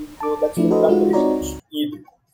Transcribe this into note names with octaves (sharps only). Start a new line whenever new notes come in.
A5 D6
F3 A3 D4 E4
F#4 A4 B4 C5 D#5
G#3 D#4 F4 F#4
C4 D#4 F#4 C#5 D5 A#5
C#2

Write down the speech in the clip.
do, da disponibilidade do recurso hídrico.